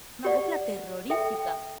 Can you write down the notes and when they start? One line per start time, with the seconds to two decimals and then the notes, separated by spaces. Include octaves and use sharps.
0.25 G4 D5 F#5
1.10 A4 E5 G5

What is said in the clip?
Es una copla terrorífica.